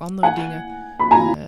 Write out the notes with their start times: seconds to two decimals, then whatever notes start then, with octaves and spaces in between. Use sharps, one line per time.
0.23 F#5 G#5
0.99 B5
1.11 G#5 A#5